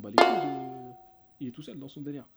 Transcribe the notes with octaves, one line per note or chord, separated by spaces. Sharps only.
F4 F#4